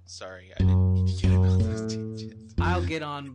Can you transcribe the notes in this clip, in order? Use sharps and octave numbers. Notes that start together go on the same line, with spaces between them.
F#2
F#2
A2
F2